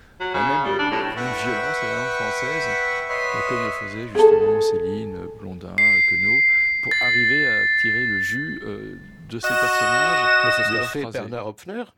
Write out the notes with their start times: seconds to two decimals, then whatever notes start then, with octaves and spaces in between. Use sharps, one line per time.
0.20 F#3
0.34 C#3
0.64 G3
0.79 D4
0.91 A2
1.17 B4 E5 F#5 G5 B5 C#6
3.09 B4 C#5 D#5 E5 B5 C6
4.15 G#4 A4
5.78 C7
6.91 A6
9.44 F#4 D#5 A#6 E7